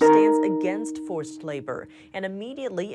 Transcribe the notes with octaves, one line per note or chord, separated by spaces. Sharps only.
D#4 A#4